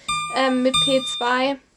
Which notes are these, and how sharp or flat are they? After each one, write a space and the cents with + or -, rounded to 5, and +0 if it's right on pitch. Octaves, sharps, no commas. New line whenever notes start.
D6 +35
D6 +45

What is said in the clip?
ähm, mit P2.